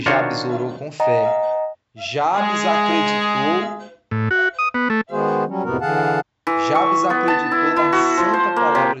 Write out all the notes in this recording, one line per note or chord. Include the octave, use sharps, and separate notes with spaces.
D#3 D4 F4 F#4 C5 C#5
D#5 F#5 G#5 A#5
G#3 G#4
A2
F#4
D#6
B3
A3
D#3 G#3 B3 F#4 G#4 C5
F#3 G3 C#4
F2 A2 C3 B3 F#4 A#4
D3 E3 G#4 F5 F#5 A5
E3
C#6
B3
A5
E4
E4
F#4
F3
C5
A#3
C3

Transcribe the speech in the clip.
Jabes orou com fé. Jabes acreditou. Jabes acreditou na santa palavra